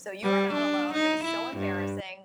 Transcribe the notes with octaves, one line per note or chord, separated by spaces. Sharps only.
G3
D4
D#4
E4
G2